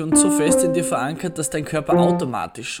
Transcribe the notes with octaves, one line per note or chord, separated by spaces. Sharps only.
D4
C4
F3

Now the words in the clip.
und so fest in dir verankert, dass dein Körper automatisch